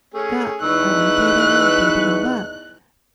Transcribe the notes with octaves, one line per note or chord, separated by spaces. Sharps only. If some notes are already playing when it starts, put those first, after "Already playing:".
A3 C#4 G#4
E2 D#4 B4 C#6 E6 F#6